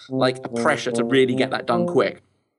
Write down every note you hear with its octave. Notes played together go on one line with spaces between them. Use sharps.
C3
A#2
A#2
C3
F3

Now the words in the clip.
like a pressure to really get that done quick.